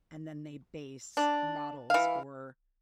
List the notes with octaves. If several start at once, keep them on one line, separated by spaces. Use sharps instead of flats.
D4
E3 F5